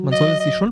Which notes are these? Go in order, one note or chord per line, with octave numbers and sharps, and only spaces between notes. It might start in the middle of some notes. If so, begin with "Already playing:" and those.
Already playing: F#3
D#5
D#5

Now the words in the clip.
man sollte sich schon